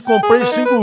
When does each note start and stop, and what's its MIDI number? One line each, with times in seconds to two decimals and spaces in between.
0.08 0.19 79
0.22 0.33 68
0.40 0.47 59
0.52 0.62 63
0.65 0.75 71